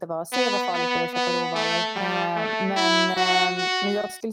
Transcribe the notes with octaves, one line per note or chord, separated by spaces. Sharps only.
B3
B3
B3
A3
G3
A3
E4
F#4
F#4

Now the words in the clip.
det var, se vad farligt det är att köpa råvaror. Eh, men, eh, men jag skulle